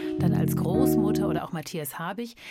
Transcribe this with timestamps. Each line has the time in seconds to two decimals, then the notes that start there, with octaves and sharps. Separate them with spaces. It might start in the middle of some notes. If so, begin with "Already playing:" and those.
Already playing: D#4 F#4
0.19 F#2 C#3 F3 A3
0.74 D#2 D#3 A#3 D#4 F#4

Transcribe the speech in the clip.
dann als Großmutter oder auch Matthias Habich.